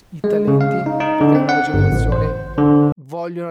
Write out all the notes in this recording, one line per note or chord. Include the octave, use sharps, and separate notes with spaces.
G#3
C#3
F5
D#4
D#4
D3
C4
F#5
G1
A1
C5
D3